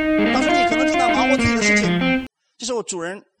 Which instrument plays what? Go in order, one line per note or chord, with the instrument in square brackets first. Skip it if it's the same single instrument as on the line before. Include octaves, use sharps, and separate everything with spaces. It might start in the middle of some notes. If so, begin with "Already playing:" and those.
Already playing: [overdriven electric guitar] D#4
G#3
A#3
C4
D#4
F4
D#4
F4
D#4
C4
A#3
G#3
F3
C4